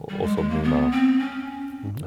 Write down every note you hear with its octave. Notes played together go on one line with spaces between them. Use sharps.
G3
G#3
G#3
A#3
B3
C4
C#4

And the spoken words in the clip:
osobným a mm-hmm.